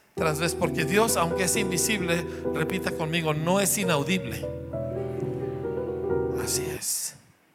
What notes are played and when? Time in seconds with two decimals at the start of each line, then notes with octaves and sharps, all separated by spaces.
0.17 E2 G4
0.47 F#4
0.63 C#3 E3 B3
0.79 G4
1.08 E2 G4 B4
1.31 G4 B4
1.54 C#3 E3 B3 F#4 A#4
1.76 G4
1.99 E2 F#4
2.23 G4
2.45 C#3 E3 B3 G4 B4
2.59 A#4
2.68 G4
2.90 E2 G4 B4
3.36 C#3 E3 B3
3.81 E1 A#4 C#5
4.12 A#4 C#5
4.27 E2 C#3
4.43 B4 D5
4.73 E1 C#5 E5
4.91 F#4
4.96 G4
5.18 E2 C#3 F#4
5.41 G4
5.63 E1 F#4 A#4
5.77 B4
5.86 F#4 A#4
6.04 G4
6.09 E2 C#3 F#4 A#4
6.32 F#4
6.55 F#4